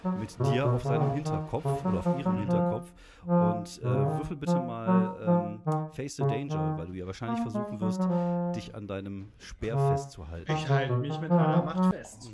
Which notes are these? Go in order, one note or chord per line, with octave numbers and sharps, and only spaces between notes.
F#3
B2
C#3
B2
C#3
D#3
C#3
D#3
C#3
F#3
F3
F#3
F3
F3
B2
C#3
D#3
F3
F#3
F3
D#3
C#3
D#3
A#3
G#3
F#3
F#3
F3
C#3
D#3
C#3
B2
D#3
F3
D#3
F3
F#3